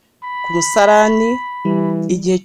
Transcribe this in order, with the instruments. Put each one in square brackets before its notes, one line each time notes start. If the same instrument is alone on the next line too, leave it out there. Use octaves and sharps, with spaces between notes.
[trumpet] B5
[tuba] E3 [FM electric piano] G3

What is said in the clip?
ku musarani igihe